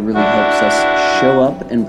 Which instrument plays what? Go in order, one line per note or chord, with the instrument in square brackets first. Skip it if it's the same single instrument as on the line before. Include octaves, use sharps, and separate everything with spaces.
[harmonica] D4 E4 F#4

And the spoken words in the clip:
really helps us show up and